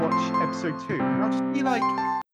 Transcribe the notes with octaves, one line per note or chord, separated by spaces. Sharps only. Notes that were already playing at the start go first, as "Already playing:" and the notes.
Already playing: A2 F3 A3 C4
C6
C6
C3 G3 C4
G5
C6
A5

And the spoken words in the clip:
watch episode two, and I'll just be like,